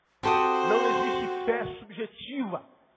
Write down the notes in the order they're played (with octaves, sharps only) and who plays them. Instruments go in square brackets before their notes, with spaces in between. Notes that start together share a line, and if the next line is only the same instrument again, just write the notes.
[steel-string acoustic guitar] C4 A4 [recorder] F#4 [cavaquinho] G4 A5 D#6 [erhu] C5